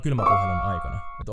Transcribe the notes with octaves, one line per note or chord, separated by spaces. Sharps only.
F5 C#6 D6 E6